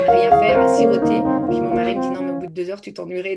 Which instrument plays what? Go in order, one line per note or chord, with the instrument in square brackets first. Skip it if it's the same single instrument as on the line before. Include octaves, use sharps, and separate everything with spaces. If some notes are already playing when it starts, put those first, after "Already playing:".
Already playing: [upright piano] C#5
[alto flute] A#4 [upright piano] F5
[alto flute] G#4 [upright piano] F5
[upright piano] C5
[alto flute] C4 [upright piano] A#4
[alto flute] A#3 [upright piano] C#4
[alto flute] A#3 [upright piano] D#4
[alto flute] C4 [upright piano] D#4
[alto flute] C4
[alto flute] A#3 [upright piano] F4
[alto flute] A#3 [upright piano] F4
[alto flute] C4
C#4